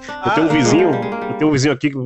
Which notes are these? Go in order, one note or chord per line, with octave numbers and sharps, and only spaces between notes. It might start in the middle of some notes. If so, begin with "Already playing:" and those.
Already playing: C4
D4
D4
A#3
G#3
F3
G3
G#3
A#3
G3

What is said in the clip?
Ah, tenho um não. vizinho, eu tenho um vizinho aqui